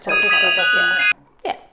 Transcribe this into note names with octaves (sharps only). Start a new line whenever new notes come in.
D#6 G#6 D#7
D#6 G#6 B6 D#7 F7 F#7
F#6 B6
G#6 C7 D#7